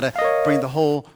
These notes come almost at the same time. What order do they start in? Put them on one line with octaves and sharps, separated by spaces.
F5 D#5 A#4 C#5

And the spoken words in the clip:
to bring the whole